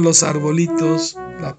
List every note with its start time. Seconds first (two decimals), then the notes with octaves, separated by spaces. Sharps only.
0.17 F#2 D#3 F#3 C5
0.67 E4
1.15 C2 B2 F#3 F#4